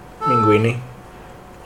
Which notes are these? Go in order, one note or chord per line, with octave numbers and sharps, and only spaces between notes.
A4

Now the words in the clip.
minggu ini.